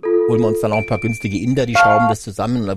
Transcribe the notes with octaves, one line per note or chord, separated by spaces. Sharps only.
F4 A4
D7
F5 A5 C#6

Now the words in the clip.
holen wir uns dann auch ein paar günstige Inder, die schrauben das zusammen und dann